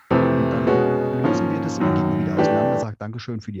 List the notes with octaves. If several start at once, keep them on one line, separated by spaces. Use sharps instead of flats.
F2 C3 E3 A3 C4
B2 G#3 C#4 F#4
G#2 F3 A#3 C#4
F#2 D#3 F#3
E3 A3 D4 G4